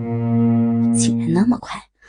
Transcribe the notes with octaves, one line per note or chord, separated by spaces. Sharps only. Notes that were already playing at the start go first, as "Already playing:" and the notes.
Already playing: A#2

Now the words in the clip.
竟然那么快